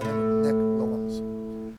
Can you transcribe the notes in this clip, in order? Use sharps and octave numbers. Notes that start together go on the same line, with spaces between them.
A2 A3